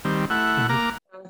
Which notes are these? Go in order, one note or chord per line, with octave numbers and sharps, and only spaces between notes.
D#3 G3 C4
A3 E4 F#5
A#3 A#5 D6 F6